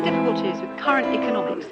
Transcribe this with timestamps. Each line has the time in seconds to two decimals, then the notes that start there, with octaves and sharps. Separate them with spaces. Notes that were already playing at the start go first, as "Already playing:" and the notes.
Already playing: E3 F3 G#3 A3
0.08 C4 E4
0.85 D4 F4
1.03 C4 E4
1.22 B3 D4